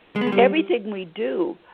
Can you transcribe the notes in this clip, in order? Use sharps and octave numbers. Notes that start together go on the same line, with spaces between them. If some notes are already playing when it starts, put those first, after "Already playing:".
G#3
B3
G#3
G3